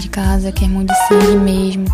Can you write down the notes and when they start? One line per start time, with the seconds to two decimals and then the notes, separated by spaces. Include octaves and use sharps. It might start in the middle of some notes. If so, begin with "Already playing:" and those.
0.90 F#5
1.00 A#5
1.11 G#4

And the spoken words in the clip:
de casa, que é irmão de sangue mesmo,